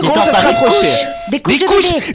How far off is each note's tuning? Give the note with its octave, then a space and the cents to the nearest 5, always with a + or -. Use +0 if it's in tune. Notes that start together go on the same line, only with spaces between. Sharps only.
F5 -45